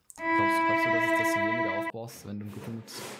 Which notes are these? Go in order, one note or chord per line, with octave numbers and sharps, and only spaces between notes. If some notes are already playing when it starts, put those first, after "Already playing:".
E4